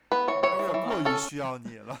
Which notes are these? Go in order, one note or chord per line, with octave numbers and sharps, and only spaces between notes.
B3 B4
E3 C#5
E3 C#5
E3
E3
C#4
C#4 A4